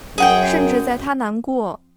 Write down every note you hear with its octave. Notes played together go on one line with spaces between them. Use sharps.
F#2 G#4 F#5 G5